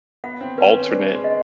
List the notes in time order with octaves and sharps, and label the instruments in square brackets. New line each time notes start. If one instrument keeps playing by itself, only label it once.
[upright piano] B3 [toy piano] F#5
[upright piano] C4
[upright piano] C#4 [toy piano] B4
[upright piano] C4
C#4
[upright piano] D4 [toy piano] C5
[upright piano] G#3
[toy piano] D#5